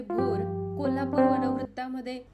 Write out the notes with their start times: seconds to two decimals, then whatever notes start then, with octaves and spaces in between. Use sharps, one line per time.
0.10 F4
0.18 G2 F3 G4
0.85 C4
1.13 D4
1.18 C4